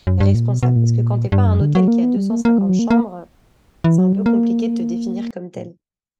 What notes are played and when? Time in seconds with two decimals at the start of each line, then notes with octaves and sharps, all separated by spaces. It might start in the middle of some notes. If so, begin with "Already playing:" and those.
0.07 F#2
0.20 G2
0.35 A#2
0.49 B2
0.63 B2
0.76 A#2
1.32 G2
1.47 F#2
1.61 D3
1.75 F#3
1.88 A#3
2.03 B3
2.17 G3
2.30 A#3
2.45 A#3
2.58 G3
2.70 F#3
2.79 A#3
2.91 A#3
3.84 E3
3.98 F#3
4.13 G3
4.26 A#3